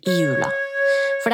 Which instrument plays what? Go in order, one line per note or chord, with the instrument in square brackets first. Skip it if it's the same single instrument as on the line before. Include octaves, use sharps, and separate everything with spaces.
[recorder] C#5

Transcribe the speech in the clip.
i jula. For